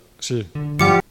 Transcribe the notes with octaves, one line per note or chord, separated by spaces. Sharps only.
D3
G2 F3 G3 F4 G4 F#5 D6 C#7